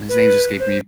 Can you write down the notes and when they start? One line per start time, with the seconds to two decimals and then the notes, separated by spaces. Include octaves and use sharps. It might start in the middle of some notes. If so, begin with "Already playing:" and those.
0.09 B4
0.60 C5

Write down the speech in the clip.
His name's escaped me.